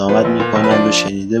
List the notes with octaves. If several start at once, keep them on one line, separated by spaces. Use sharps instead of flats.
F3 B3 B4
A#1
A#2
A#1
B4
F3 D4 D5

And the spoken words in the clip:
آمد می کنند و شنیده